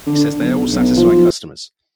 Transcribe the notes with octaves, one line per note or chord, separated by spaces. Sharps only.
D3
B1
B1
F3